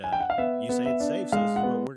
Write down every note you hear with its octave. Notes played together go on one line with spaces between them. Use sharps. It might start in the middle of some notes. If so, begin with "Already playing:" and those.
G#5
G5
F#5
F5
B3 E5
B3
E5
D4
G#3 F5
F#5
B3